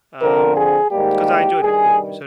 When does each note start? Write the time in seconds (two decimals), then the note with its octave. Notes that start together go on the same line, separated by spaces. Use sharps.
0.21 D3 F3 C4 A#4
0.56 G#4
0.91 G#2 D#3 G3 A#3 G4
1.61 G2 D#3 G3 G#4